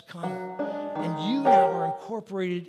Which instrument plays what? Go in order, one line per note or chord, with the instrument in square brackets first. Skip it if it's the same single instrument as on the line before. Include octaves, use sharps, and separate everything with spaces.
[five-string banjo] F#3 F#5
G#3 D4
D#3 G#3
G4 A#4 C#5 F#5 A#5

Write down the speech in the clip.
come. And you now are incorporated